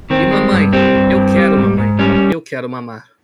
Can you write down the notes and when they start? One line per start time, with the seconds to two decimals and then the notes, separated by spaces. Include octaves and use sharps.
0.10 D#3 C4
0.31 G#3
0.52 G2
0.73 G3 C4
0.94 G2
1.15 G2
1.36 G3
1.57 G#2
1.78 G#2
1.99 G3 C#4